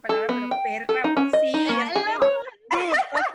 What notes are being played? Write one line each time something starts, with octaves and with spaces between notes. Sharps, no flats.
A4
B3
G5
A4
D#4
C#4
D#5
D#4
A#3
G#4
C#5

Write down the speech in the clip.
palabra, pero perra o cosas así. o